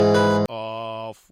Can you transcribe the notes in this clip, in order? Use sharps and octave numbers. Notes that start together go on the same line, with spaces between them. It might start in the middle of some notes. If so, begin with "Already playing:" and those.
Already playing: G#2 E3 G#3
B4